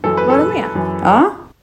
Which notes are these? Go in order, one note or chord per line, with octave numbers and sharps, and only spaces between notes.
F#2 E3 A4
B4
A4
F#2 E3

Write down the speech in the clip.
Var du med? Ja.